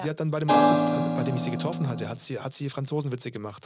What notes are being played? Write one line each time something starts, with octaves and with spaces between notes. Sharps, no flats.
A1 E2 D4 C5 G5 G#5